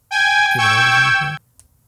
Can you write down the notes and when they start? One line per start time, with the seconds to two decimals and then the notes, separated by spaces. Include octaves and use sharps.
0.11 G5 G#5 G#6
0.58 G5 C#6 E6 G6 G#6